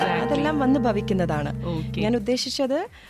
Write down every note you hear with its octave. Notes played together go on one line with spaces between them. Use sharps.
C2 G#3 A3 A#4 G5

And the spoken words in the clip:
അതെല്ലാം വന്ന് ഭവിക്കുന്നതാണ്. ഞാൻ ഉദ്ദേശിച്ചത്